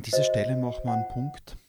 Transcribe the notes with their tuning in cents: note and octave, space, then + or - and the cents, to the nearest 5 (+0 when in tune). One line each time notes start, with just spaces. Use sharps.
F#4 +0 C5 +0 D#5 +15
F4 +0 F#5 +0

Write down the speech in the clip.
dieser Stelle machen wir einen Punkt